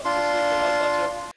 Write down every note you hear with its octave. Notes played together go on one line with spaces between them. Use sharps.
D4 F4 C6